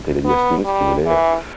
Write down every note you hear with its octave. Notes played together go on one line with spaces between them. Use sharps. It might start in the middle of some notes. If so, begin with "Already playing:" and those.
B3
G3
E3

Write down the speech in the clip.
était Lady Hastings qui voulait euh,